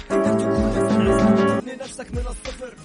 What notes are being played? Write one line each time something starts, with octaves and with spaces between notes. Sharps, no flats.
G3 C#4 E4 G4
A2
G3 C#4 E4 G4
A2
G3 C#4 E4 G4
A2
G3 C#4 E4 G4
A2
G3 C#4